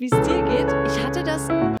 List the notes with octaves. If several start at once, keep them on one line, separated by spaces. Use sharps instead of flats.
C#2 C#3 E3 A4
A4
B4
C#5
E4
A2 F#4